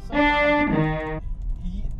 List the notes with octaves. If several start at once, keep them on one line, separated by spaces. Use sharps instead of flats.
D4
D#3